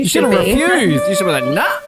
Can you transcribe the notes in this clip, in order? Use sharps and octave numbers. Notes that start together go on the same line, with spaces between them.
B4
C#5
D5